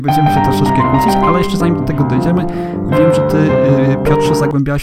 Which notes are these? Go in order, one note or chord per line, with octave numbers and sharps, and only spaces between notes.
D3 G5
G2 G5
A#5
G3
C3 A#5
C2 C6
A#5
G3
G5
G3 C6
G3
G2
C3
D2
F3
F3
F3
G2
D3 C5
D2
G3
C3 C5
D2
G3
D3 A#4
D2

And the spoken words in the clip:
będziemy się troszeczkę kłócić, ale jeszcze zanim do tego dojdziemy, wiem, że ty, y, Piotrze, zagłębiałeś